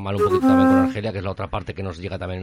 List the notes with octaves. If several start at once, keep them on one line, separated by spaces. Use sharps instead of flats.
G#4
F#4
C4